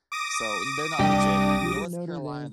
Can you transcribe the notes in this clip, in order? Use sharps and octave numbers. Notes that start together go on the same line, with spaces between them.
D6 D#6 A#6
C2 D4 G4